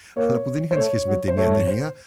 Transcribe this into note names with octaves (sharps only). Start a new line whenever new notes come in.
A#3 C#5
C5
A3 C#5
F#3
C5
A3 C#5
C#5
C5